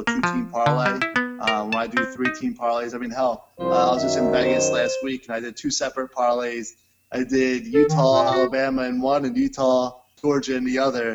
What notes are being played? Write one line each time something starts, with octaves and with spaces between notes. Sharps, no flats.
A#3
F3
D3
G3
E4
B3
A#4
A5
C4
D#4
C2 F3 C5
F#2 D#3 F#3 E5
C5
A4
D#3
A#2
F#4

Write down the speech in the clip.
a two-team parlay. Uh, when I do three-team parlays, I mean, hell, uh, I was just in Vegas last week and I did two separate parlays. I did Utah, Alabama in one, and Utah, Georgia in the other.